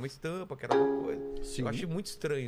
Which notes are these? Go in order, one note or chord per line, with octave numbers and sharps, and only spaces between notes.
C#3 F4 G4 G#4